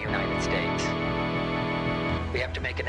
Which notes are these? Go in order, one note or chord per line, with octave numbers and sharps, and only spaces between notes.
B2 E3 G#3 D4 C#6